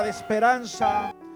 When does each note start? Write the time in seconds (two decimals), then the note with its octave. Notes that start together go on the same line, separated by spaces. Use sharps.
0.01 F5
0.81 G5
0.87 G#5